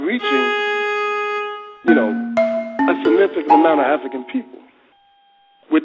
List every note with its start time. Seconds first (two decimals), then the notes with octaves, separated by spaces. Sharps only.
0.21 G#4
1.88 A#3
2.37 E5
2.79 C#4
3.05 A4
3.48 F#4 E5 G#5 A#5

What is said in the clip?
reaching, you know, a significant amount of African people with